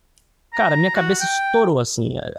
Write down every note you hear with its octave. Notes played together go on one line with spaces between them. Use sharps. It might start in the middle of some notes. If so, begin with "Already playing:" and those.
A#5
F#4
G5